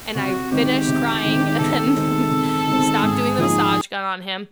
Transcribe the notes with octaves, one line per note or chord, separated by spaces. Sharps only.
C3 F#4
D#3 G#3 C4 G4
C3
D#3 G#3 C4
C3 A4
D#3 G#3 C4
C3
D#3 G#3 C4
G#2 G#4
F3 A#3 D#4 G#4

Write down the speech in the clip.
And I finished crying and then stopped doing the massage gun on him.